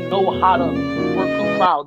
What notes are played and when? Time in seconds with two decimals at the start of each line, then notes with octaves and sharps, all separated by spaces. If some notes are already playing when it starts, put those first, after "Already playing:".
Already playing: B2 C#5
0.12 F#3 A3
0.33 E2 C#5
0.54 C3 F3 A#3 C#4
0.75 C#3 D5
0.96 F3 A#3 D#4 F#4
1.17 C#3 D#5
1.39 E3 G#3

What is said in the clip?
know how to work a crowd.